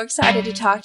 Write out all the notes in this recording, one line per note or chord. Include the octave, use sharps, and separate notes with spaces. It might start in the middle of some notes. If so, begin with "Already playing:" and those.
G3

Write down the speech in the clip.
excited to talk